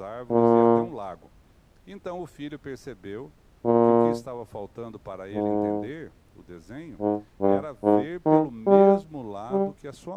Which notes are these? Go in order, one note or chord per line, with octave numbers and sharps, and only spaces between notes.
A#2
A#2
G#2
G#2
G2
G#2
D#3
G3
G3